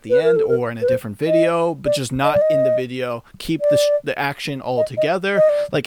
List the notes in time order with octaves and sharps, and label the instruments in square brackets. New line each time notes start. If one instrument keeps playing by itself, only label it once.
[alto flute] B4
A#4
A4
A#4
B4
C5
D#5
D5
D#5
D5
D#5
D5
D#5
D#5
D#5
D5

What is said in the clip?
the end or in a different video, but just not in the video. Keep the sh- the action all together. Like